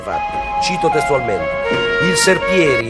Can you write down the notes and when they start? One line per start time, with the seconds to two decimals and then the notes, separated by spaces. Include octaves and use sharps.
0.12 G#5
0.88 G#5
0.92 F5
1.38 C#5
1.64 A#4
2.40 C#5
2.65 C#5